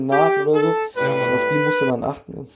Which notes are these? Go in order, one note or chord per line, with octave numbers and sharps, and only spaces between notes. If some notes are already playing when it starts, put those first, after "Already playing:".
G4
A4
A2 G3 B4